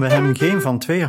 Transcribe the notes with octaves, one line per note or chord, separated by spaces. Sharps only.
D5
F#4
G4
G4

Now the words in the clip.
we hem geen van tweeën